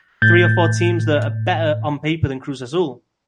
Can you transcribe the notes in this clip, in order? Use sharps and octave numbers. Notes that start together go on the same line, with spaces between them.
A2 G6 A6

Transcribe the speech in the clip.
three or four teams that are better on paper than Cruz Azul.